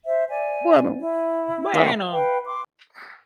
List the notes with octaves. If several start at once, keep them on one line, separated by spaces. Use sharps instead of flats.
C5 E5
D5 G#5
E4
B4 F5 G5
C6 D6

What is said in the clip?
Bueno, Bueno.